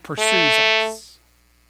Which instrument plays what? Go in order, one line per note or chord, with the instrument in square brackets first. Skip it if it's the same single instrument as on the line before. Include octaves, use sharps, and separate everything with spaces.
[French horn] A3